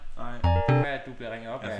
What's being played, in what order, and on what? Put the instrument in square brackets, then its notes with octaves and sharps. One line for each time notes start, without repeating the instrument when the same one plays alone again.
[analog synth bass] F2 [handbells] D5 G#5 A#5
[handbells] A#4
[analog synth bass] C3 [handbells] D4 A4 G5